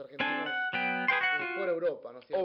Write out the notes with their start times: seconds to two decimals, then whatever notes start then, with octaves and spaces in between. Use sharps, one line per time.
0.20 C4 D4 A4 G#5
0.46 F#5
0.73 F#3 B3 G5
1.08 G#4 B4 G5 C6
1.21 F#4 F#5
1.39 F4 F#4